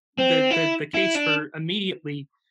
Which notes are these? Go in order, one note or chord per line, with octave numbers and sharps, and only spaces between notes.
C4
E4
E4
D4